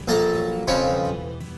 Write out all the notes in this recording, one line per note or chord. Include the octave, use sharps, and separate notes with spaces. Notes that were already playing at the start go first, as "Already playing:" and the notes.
A#1 A#3 A4 A5 A#5
F2 C#3 F3 C#5 B5 C#6